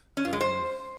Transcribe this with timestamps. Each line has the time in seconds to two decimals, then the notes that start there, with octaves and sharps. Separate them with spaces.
0.17 C#4
0.25 F4
0.33 G#3
0.41 C5